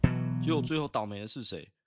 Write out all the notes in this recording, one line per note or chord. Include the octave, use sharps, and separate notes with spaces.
B2 E3 F#3